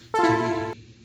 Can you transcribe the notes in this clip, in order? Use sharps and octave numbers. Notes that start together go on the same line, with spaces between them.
E4 F4 A4